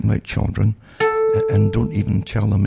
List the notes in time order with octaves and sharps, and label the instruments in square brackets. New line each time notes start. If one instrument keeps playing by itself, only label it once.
[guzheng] A4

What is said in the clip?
them like children and don't even tell them